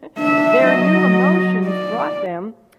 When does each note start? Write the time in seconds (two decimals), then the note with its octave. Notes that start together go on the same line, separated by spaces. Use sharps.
0.18 D4 E5
0.66 F#3 D#5
1.66 D5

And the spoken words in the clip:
their new emotions brought them